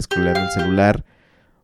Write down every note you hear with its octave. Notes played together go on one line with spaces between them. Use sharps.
G4
F5
G4